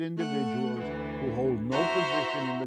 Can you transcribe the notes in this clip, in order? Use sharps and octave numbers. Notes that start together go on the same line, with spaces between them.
A3 F#5
D2 E3
E4 F#4 C5 E5 A#5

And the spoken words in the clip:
individuals who hold no position in the